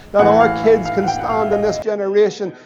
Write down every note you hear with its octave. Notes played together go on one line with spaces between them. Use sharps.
A2 E3 F#5
F5
E5
F5
F#5
G5
F#5
F5
E5
D#5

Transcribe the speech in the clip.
that our kids can stand in this generation.